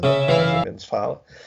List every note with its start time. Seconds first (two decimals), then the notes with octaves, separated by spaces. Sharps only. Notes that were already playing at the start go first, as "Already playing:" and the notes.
0.03 C#3 E5
0.28 E3 F5